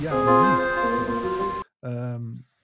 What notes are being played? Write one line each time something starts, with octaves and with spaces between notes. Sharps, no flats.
C4 G#4
C4 F4
C5
C5
F4
A#3
B3 F4
A#3 F4
F#3 F4
G3 F4